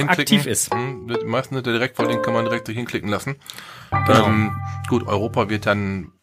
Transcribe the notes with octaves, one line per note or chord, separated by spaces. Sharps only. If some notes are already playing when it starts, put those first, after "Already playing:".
F#4 G#5
A4
A3 A#3 D4 C5
G2 C#3 G5 D6 B6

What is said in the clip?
aktiv ist. Hm, meistens der Direktverlink kann man direkt hinklicken lassen. Genau. Ähm, gut, Europa wird dann